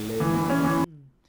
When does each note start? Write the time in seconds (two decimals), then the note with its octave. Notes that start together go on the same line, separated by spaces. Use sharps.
0.20 E3
0.35 E3
0.50 C#4
0.65 E3